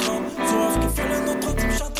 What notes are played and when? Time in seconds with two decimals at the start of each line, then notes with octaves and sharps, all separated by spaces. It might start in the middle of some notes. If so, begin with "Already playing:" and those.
Already playing: C2 B2 F#3 A3 D4
0.37 C3 G3 B3 E4
0.97 C3 F#3 A3 D4
1.57 B2 A3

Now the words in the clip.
Traum, so oft gefallen und trotzdem stand